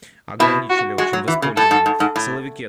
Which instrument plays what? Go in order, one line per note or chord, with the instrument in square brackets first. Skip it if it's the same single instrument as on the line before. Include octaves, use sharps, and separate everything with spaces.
[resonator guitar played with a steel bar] B2 [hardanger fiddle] E4
[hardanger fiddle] F#4
[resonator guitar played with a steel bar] G#3 [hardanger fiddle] F#4
[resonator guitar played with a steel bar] F#3
E3
C#3
[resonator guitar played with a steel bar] A2 [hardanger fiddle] A4
[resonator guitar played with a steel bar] G#2
G#2
G#2
A2